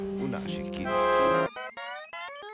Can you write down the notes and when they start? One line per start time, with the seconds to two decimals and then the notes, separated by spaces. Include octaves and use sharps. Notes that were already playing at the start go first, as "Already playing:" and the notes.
Already playing: G3 G4
0.45 F3 F4
0.85 G#4 C5 E5 G5
1.19 C#4
1.24 E3 E4